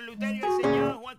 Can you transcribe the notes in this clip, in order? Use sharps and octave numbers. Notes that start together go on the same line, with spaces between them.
G#3
F#4 G#4
D2 A#2 C#4 G#4